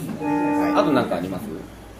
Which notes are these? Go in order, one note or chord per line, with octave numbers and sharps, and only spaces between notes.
D4 A#4 G#5